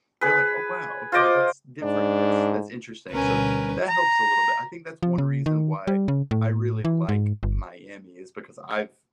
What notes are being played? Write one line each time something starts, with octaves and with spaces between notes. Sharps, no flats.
G#4 B4
F4 C5 D#5 D6
G#2 D4
D2 B2 G3 C#4 A#4 B4 G#5
A#5
F3
C#3
D#3
G3
C#3
A2
E3
G#2
G1